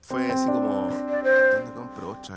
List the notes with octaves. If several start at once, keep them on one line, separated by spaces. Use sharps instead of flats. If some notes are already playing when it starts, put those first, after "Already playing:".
C4
C4
D4
D5
C5